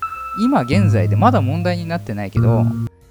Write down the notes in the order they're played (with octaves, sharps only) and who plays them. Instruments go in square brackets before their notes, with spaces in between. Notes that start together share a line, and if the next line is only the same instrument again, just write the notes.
[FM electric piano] E6
G#2
A#2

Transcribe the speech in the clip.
今現在でまだ問題になってないけど、